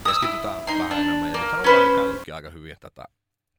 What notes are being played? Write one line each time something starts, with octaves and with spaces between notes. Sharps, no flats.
D#6 E6
E4
D#4 C6
D4
A#3
C#4 B4 C5